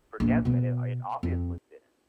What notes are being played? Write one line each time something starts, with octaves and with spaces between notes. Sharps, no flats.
A#1 E2
B2 B3
F2